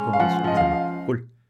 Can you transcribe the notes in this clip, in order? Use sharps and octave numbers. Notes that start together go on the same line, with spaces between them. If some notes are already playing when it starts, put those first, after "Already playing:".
Already playing: G#3 C#4
F5
F3 F#5
F3 D#5
F5